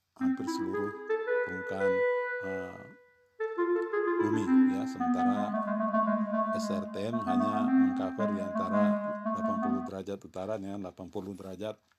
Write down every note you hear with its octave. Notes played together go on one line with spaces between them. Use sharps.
C4
E4
G#4
A4
B4
B4
A4
F4
A4
G#4
F4
E4
D4
C4
B3
B3
G#3
A3
G#3
A3
A3
G#3
A3
G#3
A3
B3
A3
B3
C4
G#3
A3
G#3
A3
A3
B3